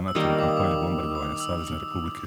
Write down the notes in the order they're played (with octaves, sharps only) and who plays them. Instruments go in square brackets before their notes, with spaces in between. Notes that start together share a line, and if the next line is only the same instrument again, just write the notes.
[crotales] E6
[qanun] D#3 G3 A#3 [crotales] D#6
[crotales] D6
D#6
D6
D#6
E6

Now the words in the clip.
NATO u kampanju bombardovanja Savezne Republike